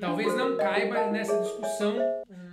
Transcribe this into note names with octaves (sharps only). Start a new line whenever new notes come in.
D4
F#4 A4 C5
A#4
D#5 G5
G4
A#4 D#5 F#5 A5
E4
G#4 C#5 E5
A4
C#5 E5 G#5
G#4
C5 E5